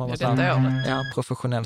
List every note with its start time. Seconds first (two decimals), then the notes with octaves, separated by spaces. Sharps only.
0.20 C3
0.66 G#6